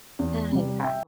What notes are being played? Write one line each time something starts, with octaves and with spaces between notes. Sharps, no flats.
E2
C3 G3
E5 G5